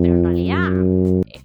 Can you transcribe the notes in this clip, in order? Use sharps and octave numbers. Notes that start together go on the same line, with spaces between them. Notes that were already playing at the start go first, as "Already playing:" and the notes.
Already playing: F2
F#2